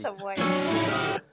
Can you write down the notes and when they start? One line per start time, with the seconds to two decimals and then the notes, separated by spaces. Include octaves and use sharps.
0.38 F#3 D4 C#5 E6
0.68 A2 D#4 E4
0.89 F#4 G4 D#6 F6